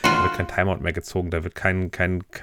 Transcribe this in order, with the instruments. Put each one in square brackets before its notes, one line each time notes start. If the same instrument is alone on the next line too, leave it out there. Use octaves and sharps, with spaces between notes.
[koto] F4 F#4